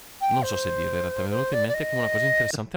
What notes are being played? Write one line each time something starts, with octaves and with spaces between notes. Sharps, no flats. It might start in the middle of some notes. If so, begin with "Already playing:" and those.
G5
C5
C5
D5
D5
D#5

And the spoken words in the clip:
non so se dirlo, in realtà mi è venuto in mente come una cosa interessante,